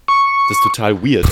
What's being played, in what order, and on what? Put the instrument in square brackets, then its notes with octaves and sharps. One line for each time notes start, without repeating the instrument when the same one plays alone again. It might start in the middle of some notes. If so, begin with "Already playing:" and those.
[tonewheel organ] C#6